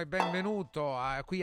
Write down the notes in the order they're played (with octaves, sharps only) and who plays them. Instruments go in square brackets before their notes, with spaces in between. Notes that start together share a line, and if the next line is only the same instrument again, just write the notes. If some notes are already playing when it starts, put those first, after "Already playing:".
[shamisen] E5 A5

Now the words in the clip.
e benvenuto. Ah, qui